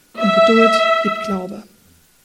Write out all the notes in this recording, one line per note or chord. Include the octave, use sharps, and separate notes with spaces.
E5